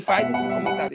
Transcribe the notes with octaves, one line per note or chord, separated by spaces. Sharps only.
F#5
B2 E5
F#5
G3
E5
G3
F#5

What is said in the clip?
faz esse comentário